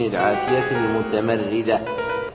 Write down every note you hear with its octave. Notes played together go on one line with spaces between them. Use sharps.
F#4
G4
G#4
G#4
A#4
B4
A#4
B4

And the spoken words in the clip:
العاتية المتمردة.